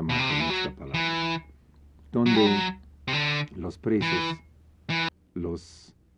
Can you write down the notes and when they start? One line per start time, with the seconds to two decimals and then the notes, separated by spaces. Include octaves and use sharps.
0.09 B2
0.19 C3
0.30 D3
0.40 E3
0.50 F#3
0.94 E3
2.26 F#3
2.35 G3
2.46 F#3
3.08 C3
3.13 D3
4.02 E3
4.90 E3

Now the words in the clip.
Marta, en Ixtapalapa, donde los presos, los